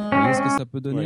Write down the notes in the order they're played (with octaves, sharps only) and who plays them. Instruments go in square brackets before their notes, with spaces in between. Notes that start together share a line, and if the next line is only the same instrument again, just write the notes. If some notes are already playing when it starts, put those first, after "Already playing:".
Already playing: [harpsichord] G#3
[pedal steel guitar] C#4
C4
C#4